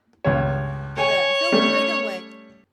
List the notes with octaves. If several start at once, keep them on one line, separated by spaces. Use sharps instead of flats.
C#2 G2 C#5
C#5 G5 G#5
G3 A3 C#4